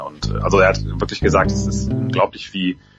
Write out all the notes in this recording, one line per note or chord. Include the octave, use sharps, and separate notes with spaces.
G#1
D#2 D3 A#3
C2 G#2 G3
A2 C3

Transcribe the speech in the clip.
Und äh, also er hat wirklich gesagt, es ist unglaublich, wie